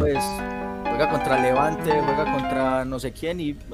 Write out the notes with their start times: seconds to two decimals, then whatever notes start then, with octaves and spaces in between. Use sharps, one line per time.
0.15 G3 G#5
0.39 B3
0.61 G3
0.85 D4 G#5
1.02 G#5
1.09 B3
1.20 G5
1.32 B3 G#5
1.38 G5
1.55 G#3 G#5
1.79 E3
1.90 A5
2.02 G#3
2.08 A5
2.26 C4 G#5
2.43 F5
2.49 C4
2.60 E5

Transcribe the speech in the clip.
Pues, juega contra Levante, juega contra no sé quién y